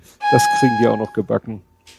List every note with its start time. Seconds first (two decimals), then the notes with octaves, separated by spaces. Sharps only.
0.22 G#5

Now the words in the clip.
Das kriegen die auch noch gebacken.